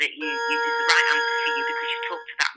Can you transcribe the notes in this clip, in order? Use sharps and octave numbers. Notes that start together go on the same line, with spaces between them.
A#4 G#6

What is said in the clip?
that you, you is the right answer for you because you've talked to that